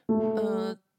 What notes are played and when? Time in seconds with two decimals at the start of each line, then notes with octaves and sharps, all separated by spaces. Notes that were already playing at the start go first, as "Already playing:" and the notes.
0.09 A3